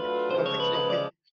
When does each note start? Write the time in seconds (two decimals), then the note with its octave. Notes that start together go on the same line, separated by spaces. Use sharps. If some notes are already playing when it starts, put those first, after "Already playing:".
Already playing: F#3 A3 D4 F4 B4
0.31 C#3 F3 G#3 C5
0.46 C#5
0.60 B4
0.74 B4
0.90 D5